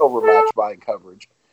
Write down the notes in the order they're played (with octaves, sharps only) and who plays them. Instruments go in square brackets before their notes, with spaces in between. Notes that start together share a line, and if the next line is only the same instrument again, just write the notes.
[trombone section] A4